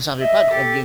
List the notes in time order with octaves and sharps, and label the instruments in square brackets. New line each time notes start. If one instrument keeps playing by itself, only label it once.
[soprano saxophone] D#5 [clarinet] E5
[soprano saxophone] G4 [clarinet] A4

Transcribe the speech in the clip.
savaient pas de combien